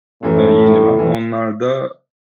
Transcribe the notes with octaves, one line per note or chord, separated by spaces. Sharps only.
F#2 A2 E3 A3
E3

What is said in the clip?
yeni ben. Onlar da